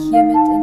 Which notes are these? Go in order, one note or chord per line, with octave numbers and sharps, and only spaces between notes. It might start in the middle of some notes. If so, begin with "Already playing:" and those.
Already playing: D#3 D#4
F5
A5